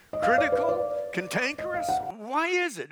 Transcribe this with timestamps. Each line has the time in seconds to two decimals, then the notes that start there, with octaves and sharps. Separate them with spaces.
0.13 D#5
0.22 F5
0.38 D5
0.52 B4
0.69 D5
1.58 D#5
1.74 F5
1.89 F#5